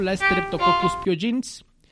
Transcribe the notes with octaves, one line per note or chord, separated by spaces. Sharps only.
G4
F4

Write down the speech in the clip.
la Streptococcus pyogenes.